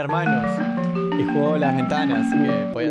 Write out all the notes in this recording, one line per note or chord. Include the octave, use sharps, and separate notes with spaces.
D#3
A3
F#3
A#3
F3
G4
D4
A#3
F3
C4
G3
C#4
A#3
A#3
F#3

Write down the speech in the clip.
hermanos. Y jugó las ventanas, así mi, que podía